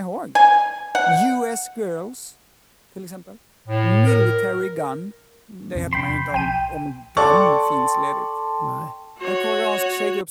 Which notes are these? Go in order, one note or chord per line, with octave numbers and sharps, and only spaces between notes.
G#5
F#5
A2
A#4
E2 C3 F3
G5 B5 C6
F3
B1 G5 D#7
A4 D5 G5 A5 C6 C#6
F#4 C#5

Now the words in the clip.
ihåg. US Girls, till exempel. Military Gun. Det heter man ju inte om, om Gun finns ledigt. Nej. En koreansk tjejgrupp